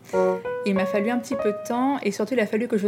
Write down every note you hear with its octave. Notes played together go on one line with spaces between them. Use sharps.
F#3 A#4
B4
C#5
C#5
D#5